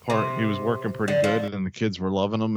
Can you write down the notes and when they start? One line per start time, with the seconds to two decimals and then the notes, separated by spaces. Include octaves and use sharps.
0.10 C3
1.08 D3
1.24 F3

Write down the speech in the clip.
part, he was working pretty good, and the kids were loving him.